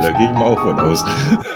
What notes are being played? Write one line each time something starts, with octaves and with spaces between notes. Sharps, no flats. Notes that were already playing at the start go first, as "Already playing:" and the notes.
Already playing: E2 F#5 G#5
G5 A5
B2
G#5 A#5
G#3
C#6 D#6
E2 D6 E6
E2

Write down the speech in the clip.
Da müssen. gehe ich mal auch von aus.